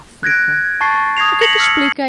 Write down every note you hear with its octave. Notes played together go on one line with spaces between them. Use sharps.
F#6 G#6 A#6 D7
A5 C#6 A6 C7
D#6 G#6 A#6 C7 F7
A#6 B6 C#7 F7 F#7
E6 F6 G#6 C7 C#7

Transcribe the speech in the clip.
África. O que, que explica